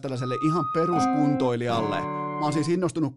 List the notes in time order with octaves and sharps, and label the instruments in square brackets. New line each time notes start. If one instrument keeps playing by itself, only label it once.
[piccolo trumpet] D#6
[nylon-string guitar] C4 F#5
[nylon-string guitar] D3 F#3 [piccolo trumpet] C6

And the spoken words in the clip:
tällaiselle ihan peruskuntoilijalle, Mä oon siis innostunut